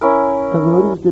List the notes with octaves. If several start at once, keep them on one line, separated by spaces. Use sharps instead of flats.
C#4 E4 A#4